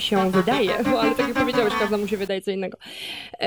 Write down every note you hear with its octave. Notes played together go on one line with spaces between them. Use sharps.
G3 A3
F#3 G#3
G3 A3
G#3 A#3
C4 D4
C4 D4
B3 C#4
C4 D4
B3 C#4
A#3
A3 B3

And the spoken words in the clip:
się wydaje, ale tak jak powiedziałeś, każdemu się wydaje co innego.